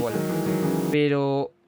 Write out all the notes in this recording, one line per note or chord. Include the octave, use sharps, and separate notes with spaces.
G#3
D#3 F#3
E3 G#3
D#3 F#3
C#3 E3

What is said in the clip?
bola. Pero,